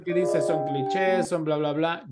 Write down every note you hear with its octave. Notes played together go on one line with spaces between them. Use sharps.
D5
F4 G#4
D#5
D4 G5
G5
G4
G5
A#3